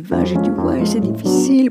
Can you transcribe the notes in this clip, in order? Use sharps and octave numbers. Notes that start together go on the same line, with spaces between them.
F2
F3 G#3 C#4 F4
F2
F3 G#3 C#4 F4
A2
F#3 B3 D4 F#4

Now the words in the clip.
vas? J'ai dit, ouais, c'est difficile